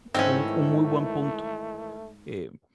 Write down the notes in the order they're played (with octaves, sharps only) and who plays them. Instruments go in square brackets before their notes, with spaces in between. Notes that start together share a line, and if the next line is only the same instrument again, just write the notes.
[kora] G#2 [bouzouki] D#3 E3 E4 [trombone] A3 [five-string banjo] C4 C#4